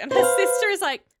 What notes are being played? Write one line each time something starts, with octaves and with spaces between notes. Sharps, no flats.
B4 C5 F5 F#5